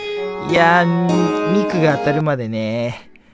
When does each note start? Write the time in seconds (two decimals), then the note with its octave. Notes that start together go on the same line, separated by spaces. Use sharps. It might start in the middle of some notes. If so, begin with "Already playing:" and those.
Already playing: G#4
0.18 F#3
0.49 F#4
1.09 G#3 D#4
1.69 A#3 C#4
1.90 G#4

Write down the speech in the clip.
いやー、ミクが当たるまでね、